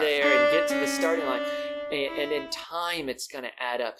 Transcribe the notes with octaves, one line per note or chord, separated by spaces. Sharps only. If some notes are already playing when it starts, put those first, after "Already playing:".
D4
C#4
D4
E4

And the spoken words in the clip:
there and get to the starting line. And, and in time, it's going to add up.